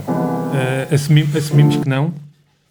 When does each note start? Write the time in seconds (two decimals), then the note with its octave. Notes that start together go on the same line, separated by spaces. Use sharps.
0.08 C2 C3 E3 G#3 B3
1.51 D3 F3 A3